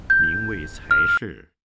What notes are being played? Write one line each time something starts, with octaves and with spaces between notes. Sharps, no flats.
G6
F6